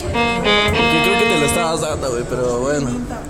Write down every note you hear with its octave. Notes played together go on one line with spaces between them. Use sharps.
A#3
G#3
A#3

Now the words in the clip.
Que creo que te lo estabas dando, güey, pero bueno.